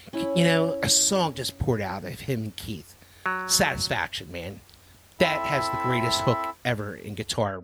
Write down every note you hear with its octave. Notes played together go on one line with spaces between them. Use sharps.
C#4 E4
F#3
C4 E4 A4 E5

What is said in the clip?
You know, a song just poured out of him and Keith. Satisfaction, man. That has the greatest hook ever in guitar,